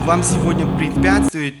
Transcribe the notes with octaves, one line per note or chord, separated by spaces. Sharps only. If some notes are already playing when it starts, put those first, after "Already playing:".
A#1
F#1 C2 D#3 F#3
C#2 G2 C#3 C#4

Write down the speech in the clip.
вам сегодня препятствует